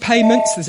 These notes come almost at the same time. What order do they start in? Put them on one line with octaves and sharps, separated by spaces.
E5 D#5 A5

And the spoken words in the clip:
payments. There's